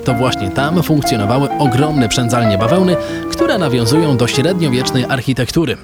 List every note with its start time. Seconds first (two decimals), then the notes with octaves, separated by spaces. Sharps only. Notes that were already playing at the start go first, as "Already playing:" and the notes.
Already playing: A#3
0.09 C#3 F5
0.25 E3
0.40 E3
0.56 G#2
0.72 C4
0.87 E3
1.03 E3 F5
1.19 C4
1.26 F5
1.34 A3
1.50 E3 G5
1.66 E3 F#5
1.81 C4 F#5
1.97 C4 F5
2.13 E3
2.29 C4
2.36 F5
2.44 A2 E5
2.60 G3 C#5
2.68 D5
2.76 A2
2.91 A2 D5
3.08 E3
3.24 E3
3.38 A2 C#5
3.54 A2
3.62 A#4
3.71 A2
3.86 A2 A#4
3.95 A4
4.02 G3 A#4
4.18 A2
4.33 D#3 G#4
4.48 G2
4.65 G2
4.80 D#3 G4
4.96 G3